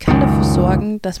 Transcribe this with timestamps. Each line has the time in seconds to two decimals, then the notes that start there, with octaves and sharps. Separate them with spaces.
0.08 C#2 F#2 D#3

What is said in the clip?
kann dafür sorgen, dass